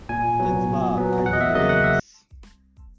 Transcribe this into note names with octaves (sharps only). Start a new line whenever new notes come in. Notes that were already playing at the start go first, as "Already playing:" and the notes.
A#2 G#5
F#3 B3
A#2
F#3 B3
E2 F#5
D#5
E5
C#3 F#3 A#3 D#5
F#5
E5